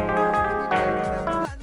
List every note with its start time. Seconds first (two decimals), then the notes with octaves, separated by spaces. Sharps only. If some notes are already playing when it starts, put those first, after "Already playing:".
Already playing: G#2 F3 G#3
0.09 G4
0.17 G#4
0.34 G#4
0.44 G4
0.71 G#2 D#3 F#3 F#4
1.27 E4